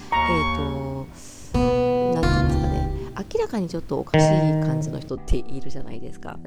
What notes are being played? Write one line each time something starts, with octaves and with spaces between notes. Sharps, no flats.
D#2 A#5 C#6
B2 B3
D#1 C#2 F4
G4
D#3